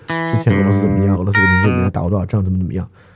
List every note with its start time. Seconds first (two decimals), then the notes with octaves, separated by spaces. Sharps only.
0.10 E3
0.50 G2
1.35 A#4
1.64 B2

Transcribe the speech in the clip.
之前俄罗斯怎么样，俄罗斯这个民族怎么样，打过多少仗，怎么怎么样。